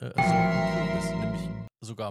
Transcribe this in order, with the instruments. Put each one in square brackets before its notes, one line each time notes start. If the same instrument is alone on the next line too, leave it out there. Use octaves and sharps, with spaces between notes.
[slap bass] A1 A2 F#3 [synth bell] F3 [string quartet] A#4 E5 C6 [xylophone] G5